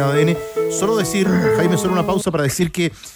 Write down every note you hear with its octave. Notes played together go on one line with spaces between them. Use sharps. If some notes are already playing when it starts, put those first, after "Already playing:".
Already playing: D3 E5
A4
E5
E3 A4
E5
F#4
A3 F#4
A4
G#3
F#4
G#3 G#4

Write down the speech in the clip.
ADN. Solo decir, Jaime, solo una pausa para decir que